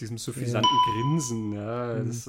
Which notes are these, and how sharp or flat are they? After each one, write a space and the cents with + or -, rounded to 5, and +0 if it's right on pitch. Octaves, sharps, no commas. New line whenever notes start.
B5 +15